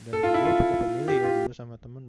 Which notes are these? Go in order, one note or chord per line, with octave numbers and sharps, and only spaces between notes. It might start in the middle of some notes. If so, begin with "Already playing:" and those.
A4
F4
E4
F4
G4
F4